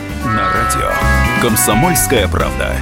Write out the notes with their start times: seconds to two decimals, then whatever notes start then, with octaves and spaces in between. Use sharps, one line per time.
0.21 F#4 C#5 E5
0.86 E4 G#4 C#5 E5
1.52 F#4 B4 F#5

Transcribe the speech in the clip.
на радио. Комсомольская правда.